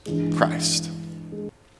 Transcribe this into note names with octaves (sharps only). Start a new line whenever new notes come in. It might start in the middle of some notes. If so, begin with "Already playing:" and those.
G2 E3 G#3
G#3